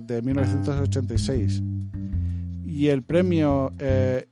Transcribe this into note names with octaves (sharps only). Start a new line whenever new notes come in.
G#2
G2
G2
G#2
G2
G2
F2
G2
F2
G2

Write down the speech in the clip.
de 1986 y el premio eh,